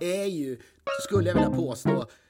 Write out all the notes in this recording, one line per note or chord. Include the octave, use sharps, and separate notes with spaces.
C#5 D#5 E6 F6
G#2
D2 G#3 B3 D#4 C5 A5
C3
D3 G3 E4 F4 A#4 C#5